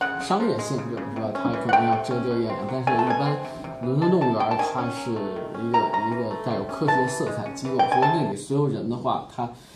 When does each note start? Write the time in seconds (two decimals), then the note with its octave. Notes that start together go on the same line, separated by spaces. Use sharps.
0.01 C#3 F#5
0.21 C#3
0.40 F3
0.59 G#3
0.78 C#3
0.97 C#3
1.16 C3
1.35 C#4
1.54 E3
1.69 F#5
1.73 A3 G5
1.92 C3
2.11 C#4
2.31 B2
2.50 C4
2.69 F#3
2.87 A3 G#5
2.99 A5
3.07 B2 G#5
3.26 C4
3.45 C3
3.64 C3
3.83 E3
4.02 G#3 A5
4.21 C3 A5
4.40 C3 G5
4.51 A5
4.59 D#3 G#5
4.78 C#4
4.97 F#3
5.16 A3
5.36 D#3
5.55 C#4
5.74 C3 A#5
5.93 C#4 A#5
6.12 E3
6.31 A3
6.50 C3
6.69 C#4
6.88 E3 A5
7.07 E3
7.27 G#3
7.46 C#4
7.65 E3
7.79 E3 G5
7.92 G#5
8.02 C3 A5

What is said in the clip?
商业性质的，是吧？它可能要遮遮掩掩，但是一般伦敦动物园它是一个一个带有科学色彩机构，所以那里所有人的话，它。